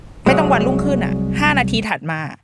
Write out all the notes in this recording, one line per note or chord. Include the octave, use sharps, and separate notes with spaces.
C2 F#3 G#3